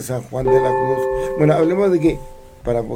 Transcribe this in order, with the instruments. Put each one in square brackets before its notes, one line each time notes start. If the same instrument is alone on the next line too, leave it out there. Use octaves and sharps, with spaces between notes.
[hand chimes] G4 C5 A5